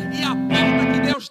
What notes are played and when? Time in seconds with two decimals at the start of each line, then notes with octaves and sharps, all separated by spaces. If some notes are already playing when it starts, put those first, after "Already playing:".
Already playing: F2 C3 G3
0.50 E2 C3 F3 A3